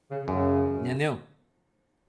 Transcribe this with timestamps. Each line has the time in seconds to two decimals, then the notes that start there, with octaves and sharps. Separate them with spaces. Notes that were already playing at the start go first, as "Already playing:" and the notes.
0.11 C#3
0.28 F#2 C#3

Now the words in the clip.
Entendeu?